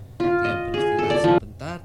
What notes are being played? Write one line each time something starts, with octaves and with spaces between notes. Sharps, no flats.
F4
D#5
G#4
A4
D5
F3